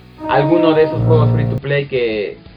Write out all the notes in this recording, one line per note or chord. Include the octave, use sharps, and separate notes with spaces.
D#4
A#1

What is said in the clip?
alguno de esos juegos free to play que,